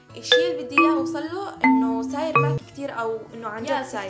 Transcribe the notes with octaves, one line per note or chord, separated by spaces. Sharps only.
B4
E4
C4
C#3